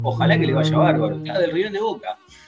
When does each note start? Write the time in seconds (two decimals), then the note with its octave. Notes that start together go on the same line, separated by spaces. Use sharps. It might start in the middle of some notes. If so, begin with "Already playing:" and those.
Already playing: A#2
0.19 E3
0.48 D#3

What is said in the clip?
Ojalá que le vaya bárbaro. Claro, del riñón de Boca.